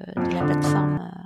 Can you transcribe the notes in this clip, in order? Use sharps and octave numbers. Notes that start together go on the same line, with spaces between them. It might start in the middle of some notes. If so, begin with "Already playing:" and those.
F2
D3
D3